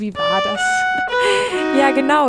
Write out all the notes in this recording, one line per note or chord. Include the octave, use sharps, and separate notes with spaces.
D5
F#5
B4
D#4 F#4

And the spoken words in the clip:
Wie war das? Ja, genau.